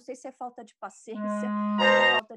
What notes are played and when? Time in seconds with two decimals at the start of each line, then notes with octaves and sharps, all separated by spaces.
1.13 G#3
1.79 B2 C5 A#5